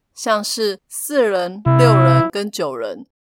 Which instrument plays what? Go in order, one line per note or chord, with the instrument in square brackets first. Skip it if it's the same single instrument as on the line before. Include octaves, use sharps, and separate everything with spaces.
[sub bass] C3 [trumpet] E4